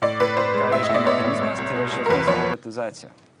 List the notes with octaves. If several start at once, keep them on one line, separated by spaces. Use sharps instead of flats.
A2 D5
A2 B4
A2 C5
G#3
A2 E5
D#5
A2
D5
B3 C#5
A2
C2
C2
B2
C2
A#4
E2 B4
F3 C#5